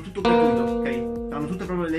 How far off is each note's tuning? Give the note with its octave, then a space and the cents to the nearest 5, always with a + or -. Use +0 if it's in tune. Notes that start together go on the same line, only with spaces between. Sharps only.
A#3 +5 B4 +0